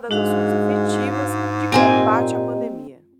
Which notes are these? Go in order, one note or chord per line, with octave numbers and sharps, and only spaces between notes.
G#2 G#3 D4 F#4 F5
A#2 A#3 C4 G4 D#5 G#5 A#5